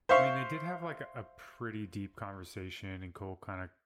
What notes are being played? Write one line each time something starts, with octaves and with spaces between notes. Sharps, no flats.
C5 E5 F5 C#6